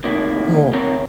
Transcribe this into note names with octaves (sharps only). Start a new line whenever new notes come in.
A2 C3 D#3 A#3 E4
D2 C4 A#4 C#5 A#5